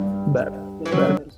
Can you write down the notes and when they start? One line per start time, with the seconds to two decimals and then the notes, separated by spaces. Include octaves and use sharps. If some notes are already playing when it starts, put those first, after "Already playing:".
Already playing: G2 G3
0.85 E3
0.91 F#2 F#3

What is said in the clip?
Dar, dar.